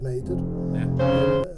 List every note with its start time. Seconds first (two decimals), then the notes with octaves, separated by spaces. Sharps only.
0.21 F1
0.99 C#3 C5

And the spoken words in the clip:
meter. Ja. En